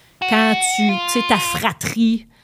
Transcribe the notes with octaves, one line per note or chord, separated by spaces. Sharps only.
F#4
F4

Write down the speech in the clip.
quand tu, tu sais, ta fratrie,